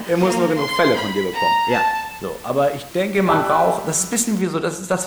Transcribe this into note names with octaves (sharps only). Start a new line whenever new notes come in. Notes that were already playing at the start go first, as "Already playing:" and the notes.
A#3
C6
B5
A#5
A5
G4 D5 A5 B5 E6 F#6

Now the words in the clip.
Er muss nur genug Fälle von dir bekommen. Ja. So, aber ich denke, man braucht, das ist ein bisschen wie so, das ist das,